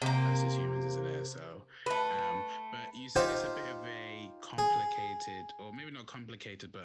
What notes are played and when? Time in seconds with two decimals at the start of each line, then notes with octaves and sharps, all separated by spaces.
0.02 C3 A#3
1.86 A3 B4
3.16 D#4 F4 G4 C5
4.58 G#4